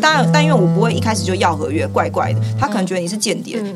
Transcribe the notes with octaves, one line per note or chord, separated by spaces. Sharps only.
E3
G2
G2
A2